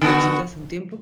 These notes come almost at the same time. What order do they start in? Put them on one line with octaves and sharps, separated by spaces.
D3 B3 F#4